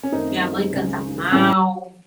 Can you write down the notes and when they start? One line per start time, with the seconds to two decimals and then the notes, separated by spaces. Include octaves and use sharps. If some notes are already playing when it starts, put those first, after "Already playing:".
0.03 C#4
0.12 F#2 D#3 A3 C4 D#4
0.73 C#2 C#3 G#3
1.32 A2 E3 G#3 C#4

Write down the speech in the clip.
Minha mãe canta mal.